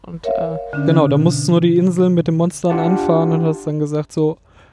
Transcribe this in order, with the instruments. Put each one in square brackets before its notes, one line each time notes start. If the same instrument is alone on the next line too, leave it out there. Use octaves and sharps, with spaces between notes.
[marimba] A#4 C#5 E5 F5
D3 C#4 D4
B2
[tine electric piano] D4 F4 G4 F#5 A5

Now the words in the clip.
Und äh, Genau, da musst du nur die Inseln mit den Monstern anfahren und hast dann gesagt, so,